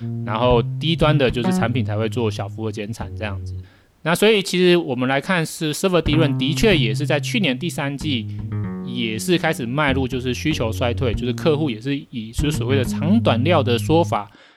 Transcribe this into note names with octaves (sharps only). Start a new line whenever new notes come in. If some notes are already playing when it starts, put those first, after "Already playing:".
Already playing: A#2
C3
C#3
C3
D#3
F#3
G#2
F#2
A#2
C3
C#3
C3
G#2
A#2
G#2
F#2
F2
F2
F#2
A#2
D#3
A#2
G#2
G#2